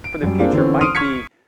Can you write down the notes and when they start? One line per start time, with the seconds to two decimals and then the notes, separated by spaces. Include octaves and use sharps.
0.04 D7
0.22 F#2 G3
0.39 A#3 C4 D4 F4 G#4
0.53 D3 E3 C4 C#4
0.81 C6 D#6 F6 D7 D#7
0.95 C#6 F6 G#6 B6 C#7